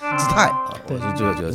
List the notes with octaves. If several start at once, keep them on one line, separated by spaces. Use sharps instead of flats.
D4
C4
D4
D4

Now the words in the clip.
姿态啊！我是这个觉得。